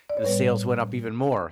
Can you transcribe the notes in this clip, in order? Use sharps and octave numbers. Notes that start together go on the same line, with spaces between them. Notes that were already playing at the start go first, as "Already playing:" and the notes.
D5
C#5
A2 G3 B3 B4